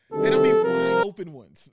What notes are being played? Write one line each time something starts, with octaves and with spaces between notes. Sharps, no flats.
D2 C3 D#3 G3 A4
C3 F3 C4 A#4